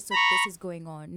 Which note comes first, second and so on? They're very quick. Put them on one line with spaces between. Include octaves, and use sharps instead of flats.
B5 A#5 C#6